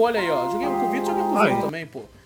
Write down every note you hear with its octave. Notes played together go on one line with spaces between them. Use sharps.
F4 F5 A#5
G#3 G4 G#4 C5
A#5
G3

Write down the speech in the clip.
olha aí, ó. Joguei um com o Vitor e joguei um com o. Zorro também, pô.